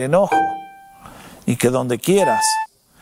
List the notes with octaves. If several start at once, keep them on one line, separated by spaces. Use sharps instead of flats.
G5
A5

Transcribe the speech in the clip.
enojo y que donde quieras